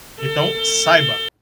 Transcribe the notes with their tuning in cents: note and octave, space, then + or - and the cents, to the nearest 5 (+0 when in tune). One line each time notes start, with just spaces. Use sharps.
A4 +35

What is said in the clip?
então saiba,